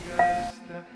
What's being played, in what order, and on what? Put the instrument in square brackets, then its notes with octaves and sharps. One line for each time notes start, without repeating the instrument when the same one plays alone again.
[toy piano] F5